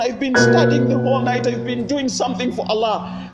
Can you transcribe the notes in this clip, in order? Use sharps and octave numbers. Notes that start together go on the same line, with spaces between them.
B2 A#3 F4 B4 F#6 G#6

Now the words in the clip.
I've been studying the whole night. I've been doing something for Allah.